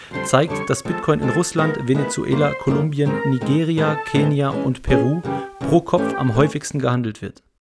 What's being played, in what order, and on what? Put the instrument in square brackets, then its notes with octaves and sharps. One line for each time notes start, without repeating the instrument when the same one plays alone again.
[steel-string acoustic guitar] F2 D3 G3 [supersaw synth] C5 C6
[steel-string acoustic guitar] F2 D3 G3 [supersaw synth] C#5 C#6
[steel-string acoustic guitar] F3 G#3 C4 [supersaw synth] A4 A5
[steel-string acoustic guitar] F3 G#3 C4 [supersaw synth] A4 A5
[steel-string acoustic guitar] D#3 G#3 B3 E4 [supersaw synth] A#4 A#5
[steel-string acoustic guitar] D#3 G#3 B3 E4 [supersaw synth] B4 B5
[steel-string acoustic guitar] F#2 D#3 G3 A#3 [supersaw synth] C5 C6
[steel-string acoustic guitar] F#2 D#3 G3 A#3
[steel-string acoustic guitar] G#2 D#3 G#3 C4 [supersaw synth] A#4 A#5
[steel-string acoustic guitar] G#2 D#3 G#3 C4
[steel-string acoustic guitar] A2 E3 G#3 C4 E4 [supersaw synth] A4 A5
[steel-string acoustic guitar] A2 E3 G#3 C4 E4
E3 G#3 C#4
[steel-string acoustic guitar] E3 G#3 C#4 [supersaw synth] G#4 G#5
[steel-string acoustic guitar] F#2 C#3 E3 G3 [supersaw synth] G4 G5
[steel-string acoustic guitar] F#2 C#3 E3 G3
[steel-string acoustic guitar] G#2 E3 A3 C#4 [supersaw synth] G4 G5
[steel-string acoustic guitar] G#2 E3 A3 C#4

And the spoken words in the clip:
zeigt, dass Bitcoin in Russland, Venezuela, Kolumbien, Nigeria, Kenia und Peru pro Kopf am häufigsten gehandelt wird.